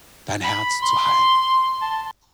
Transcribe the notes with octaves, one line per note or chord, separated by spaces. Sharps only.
B5
C6
A5